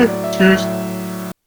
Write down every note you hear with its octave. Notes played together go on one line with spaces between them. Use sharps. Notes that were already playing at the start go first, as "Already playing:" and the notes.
Already playing: A2 F#3
D5
E5
E5
A2 F#3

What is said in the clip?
excuse.